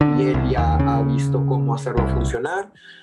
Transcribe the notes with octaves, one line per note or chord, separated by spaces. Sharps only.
D3
C2
D#2
C#3
C2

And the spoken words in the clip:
Y él ya ha visto cómo hacerlo funcionar.